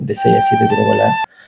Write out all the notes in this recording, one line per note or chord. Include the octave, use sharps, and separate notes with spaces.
G5
A5